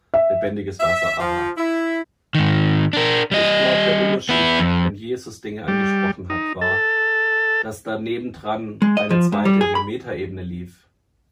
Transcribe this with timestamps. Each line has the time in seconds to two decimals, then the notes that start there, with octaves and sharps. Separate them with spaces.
0.14 E5
0.80 E5
1.19 F3
1.57 E4
2.35 G#2 D#3
2.93 D4 A#4
3.31 G3 D#5
4.29 B3 E4
4.59 F2
5.68 G3
6.30 D#4
6.61 A4
8.82 G#3
8.97 D#5
9.10 F3
9.32 G#2
9.45 G3
9.61 G#4
9.75 B5